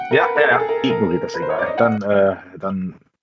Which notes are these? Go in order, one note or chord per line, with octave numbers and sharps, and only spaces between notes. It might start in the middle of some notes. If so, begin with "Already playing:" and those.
Already playing: F#5 G5
A#4
B4
A#4
A4
G#4
A4
A#4
A#4
B4
C5
C#5
D5
D#5
F#5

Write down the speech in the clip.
Ja, ja, ja. Ignoriert das egal. Dann, äh, dann